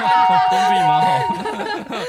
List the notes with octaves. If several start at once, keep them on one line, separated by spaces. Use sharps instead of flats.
F#5 A#5